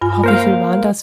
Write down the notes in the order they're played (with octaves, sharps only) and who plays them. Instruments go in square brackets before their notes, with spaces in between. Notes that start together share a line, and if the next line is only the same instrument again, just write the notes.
[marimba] G2 F4 G#5
[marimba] A#3 [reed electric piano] A#4 C5 F5